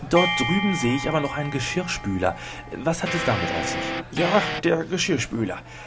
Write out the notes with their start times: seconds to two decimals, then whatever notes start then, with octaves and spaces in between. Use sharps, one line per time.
0.15 G#5 D6 A#6 C7 D7 G7
3.06 E3 C4
4.17 D#3 F#4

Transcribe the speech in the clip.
Dort drüben sehe ich aber noch einen Geschirrspüler. Was hat es damit auf sich? Ja, der Geschirrspüler.